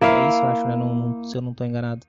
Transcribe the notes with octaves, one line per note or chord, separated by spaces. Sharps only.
A#3 E4 E5 F5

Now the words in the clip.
É isso, eu acho, né? Não, não- se eu não estou enganado.